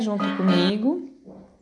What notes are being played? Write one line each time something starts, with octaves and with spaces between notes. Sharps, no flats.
G3 A3 C#4
G3 A3 C#4